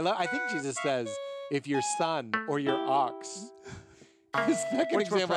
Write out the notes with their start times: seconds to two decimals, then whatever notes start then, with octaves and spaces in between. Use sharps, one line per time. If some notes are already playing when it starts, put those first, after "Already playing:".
0.25 B4 F#5
0.76 E5 F5 C#6
1.06 C#5
1.74 G#5
2.34 A3
2.67 E4 G4
4.34 C#3 A#3 E5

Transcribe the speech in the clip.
love. I think Jesus says, if your son or your ox. His second Which example